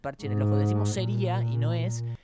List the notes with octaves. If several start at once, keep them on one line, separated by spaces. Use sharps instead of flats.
G#2
A#2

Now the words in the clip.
parche en el ojo. Decimos sería y no es